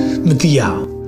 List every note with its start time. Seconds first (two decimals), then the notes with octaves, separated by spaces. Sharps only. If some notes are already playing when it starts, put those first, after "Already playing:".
Already playing: C3 C4 D4 D#4
0.63 C3 G3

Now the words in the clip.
မသိရအောင်